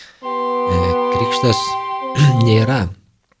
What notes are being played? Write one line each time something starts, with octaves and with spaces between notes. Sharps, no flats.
B3 G4 C6
C4